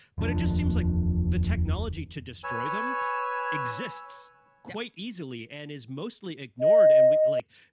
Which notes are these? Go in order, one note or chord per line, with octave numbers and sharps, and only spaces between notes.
F1 D#2 F3 D4
B4 C#5 G#5 E6
D#5